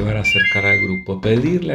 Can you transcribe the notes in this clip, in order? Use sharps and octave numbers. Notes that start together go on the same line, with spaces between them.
D7
F7
G#6
C7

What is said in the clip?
van a acercar al grupo, pedirle